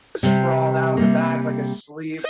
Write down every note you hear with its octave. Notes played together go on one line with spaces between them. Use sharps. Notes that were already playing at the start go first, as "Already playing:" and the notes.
C3 G3 C4
C3 G3 A#3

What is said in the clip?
sprawled out in the back, like asleep.